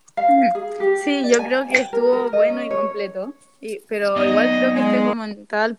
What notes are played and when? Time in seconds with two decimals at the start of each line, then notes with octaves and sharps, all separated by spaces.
0.17 F5
0.55 G#4
0.80 G4
1.23 D5
1.39 G#5
1.70 G5
1.93 A#4
2.13 A#4
2.33 D#5
2.50 C#4
2.70 C#5
4.16 B3 D#4 D5 D#5
4.75 G#3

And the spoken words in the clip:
sí, yo creo que estuvo bueno y completo, y, pero igual creo que este documental